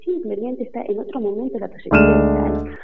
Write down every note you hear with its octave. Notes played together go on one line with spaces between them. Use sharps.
D2 G#3 D4 F6 D#7 E7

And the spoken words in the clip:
simplemente está en otro momento de la trayectoria vital,